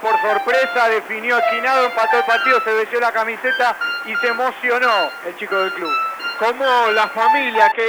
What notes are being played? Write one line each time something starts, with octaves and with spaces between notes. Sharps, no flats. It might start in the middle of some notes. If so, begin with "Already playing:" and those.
A5
G5
F5
F5
E5
F5
A5
G5
G6
F6
E6
G6
F6
F6
F6
F6
E6
F6
G6
F6
A5
A5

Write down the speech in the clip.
por sorpresa, definió esquinado, empató el partido, se besió la camiseta y se emocionó el chico del club como la familia que